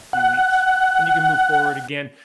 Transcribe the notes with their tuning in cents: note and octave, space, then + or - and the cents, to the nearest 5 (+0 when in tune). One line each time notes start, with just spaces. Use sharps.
F#5 +15